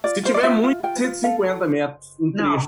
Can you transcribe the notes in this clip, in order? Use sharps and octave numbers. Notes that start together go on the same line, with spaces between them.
F4 D5
F4 C5
D5
F4 E5
F4
F4 G5
F4
A4 F5
A4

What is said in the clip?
Se tiver muito, 150 metros um trecho.